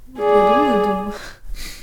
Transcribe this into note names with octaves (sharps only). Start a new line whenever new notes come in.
G#4 D5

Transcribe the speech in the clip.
Вот я думаю, думаю